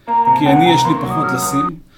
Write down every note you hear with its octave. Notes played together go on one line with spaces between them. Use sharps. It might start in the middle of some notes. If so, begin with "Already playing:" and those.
A#3 A#5
A#5
C3
A5
C#2 F#5
C3 A#5
A#3 C6
C#6
F#3
D#6
F#3 F6
D#6
C#2
D#6